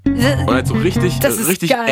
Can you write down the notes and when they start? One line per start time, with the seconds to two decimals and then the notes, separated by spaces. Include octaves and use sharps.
0.06 F#1 C#4
0.21 C3
0.36 F2
0.51 F#1 C4
0.66 C3
0.74 A3
0.81 F#1
0.96 C3 A#3
1.11 F#1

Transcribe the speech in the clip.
Und halt so richtig, Das ist richtig geil, ne?